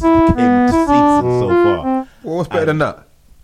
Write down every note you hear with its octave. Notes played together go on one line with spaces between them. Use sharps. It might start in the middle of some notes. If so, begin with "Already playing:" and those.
E4
B3
E4
D4
B2
F4
C4